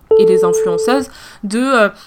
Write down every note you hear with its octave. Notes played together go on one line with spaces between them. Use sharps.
A4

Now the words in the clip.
et les influenceuses de euh,